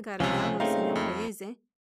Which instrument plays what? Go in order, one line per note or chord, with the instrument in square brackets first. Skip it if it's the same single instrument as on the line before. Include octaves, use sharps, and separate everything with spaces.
[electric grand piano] C#2 C3 [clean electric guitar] F3 C#4
[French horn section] G2 A#2 C#3 [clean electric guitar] A3 C4 D#4 [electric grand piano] F5
[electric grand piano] F2